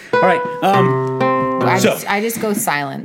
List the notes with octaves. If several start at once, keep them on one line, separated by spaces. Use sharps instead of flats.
B4
C3
C4
B2